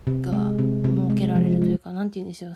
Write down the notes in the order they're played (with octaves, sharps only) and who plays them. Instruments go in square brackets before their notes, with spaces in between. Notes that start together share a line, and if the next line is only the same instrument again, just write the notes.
[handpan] C3
G#3
C3
C3
G#3
F3
G#3